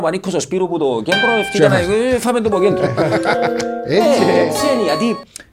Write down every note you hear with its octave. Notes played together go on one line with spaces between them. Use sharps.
G5
F#4 C#5
E4 C5
A#3 B4 F5
A#3
A2 A3 C4
G#4 C#5 D#5
C#5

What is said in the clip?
Πανίκος στο Σπύρο που το κέντρο ευκήκε να ε, φάμε το από κέντρο. Έτσι, Ε, Έτσι είναι, γιατί